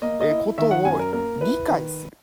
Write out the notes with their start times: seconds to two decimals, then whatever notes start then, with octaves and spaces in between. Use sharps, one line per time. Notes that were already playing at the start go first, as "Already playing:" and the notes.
0.02 A#3 D#5
0.21 D#5
0.30 E4
0.58 D#3 E5
0.71 F#5
0.85 F#2 G#5
0.99 A#4
1.13 A#3 A#4
1.41 E4 B4
1.69 D#3